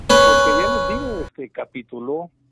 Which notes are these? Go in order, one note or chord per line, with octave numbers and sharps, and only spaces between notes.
C#4 B4